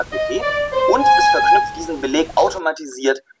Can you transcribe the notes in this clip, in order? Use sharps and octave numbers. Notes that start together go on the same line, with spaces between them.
D#5
D5
C5
G#5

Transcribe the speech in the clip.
pp. und es verknüpft diesen Beleg automatisiert